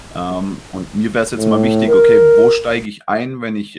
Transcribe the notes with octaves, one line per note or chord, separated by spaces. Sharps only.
A2
A#4